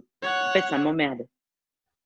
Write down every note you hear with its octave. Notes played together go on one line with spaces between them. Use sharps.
C#5 F#5